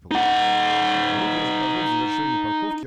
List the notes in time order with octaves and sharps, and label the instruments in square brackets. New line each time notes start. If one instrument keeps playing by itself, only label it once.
[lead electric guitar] D#4 F#5